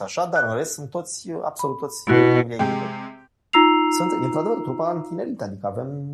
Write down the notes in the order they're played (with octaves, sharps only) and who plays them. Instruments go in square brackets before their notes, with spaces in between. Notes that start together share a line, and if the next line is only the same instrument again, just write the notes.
[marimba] F#6
B5
[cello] B2 [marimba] B3 E4 F#4
[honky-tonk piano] C3 G#3 [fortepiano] G4 G5
[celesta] D#4 F4 A#5 E6 C7 F7